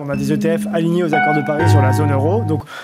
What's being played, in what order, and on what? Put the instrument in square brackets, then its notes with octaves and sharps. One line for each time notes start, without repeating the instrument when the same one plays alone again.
[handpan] G#3 [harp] E7
[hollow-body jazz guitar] F#5
[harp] G#2 A#5 G6 [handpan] F#4